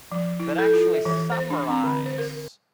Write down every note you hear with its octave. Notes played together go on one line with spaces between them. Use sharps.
F3
E4
A4
F4
E5
E3
C5
D4
C4
D3
C5
A#4